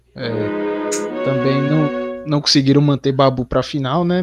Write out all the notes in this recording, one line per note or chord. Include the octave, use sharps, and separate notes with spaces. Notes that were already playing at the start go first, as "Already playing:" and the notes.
F3 G#3 D#4 G#4 B4
B3 F#4 C#5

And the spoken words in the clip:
É, também não, não conseguiram manter Babu para final, né?